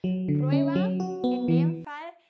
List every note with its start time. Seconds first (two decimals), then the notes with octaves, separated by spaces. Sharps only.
0.04 F#3
0.28 D3
0.52 C#4
0.76 F#3
1.00 F#4
1.24 B3
1.48 E3